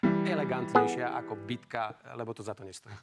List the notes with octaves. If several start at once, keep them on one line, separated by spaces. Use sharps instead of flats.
E3 G3
B3 G#4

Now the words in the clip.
elegantnejšia ako bitka, lebo to za to nestojí.